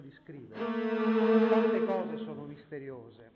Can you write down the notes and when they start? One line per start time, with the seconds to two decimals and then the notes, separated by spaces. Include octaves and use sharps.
0.55 A3 A#3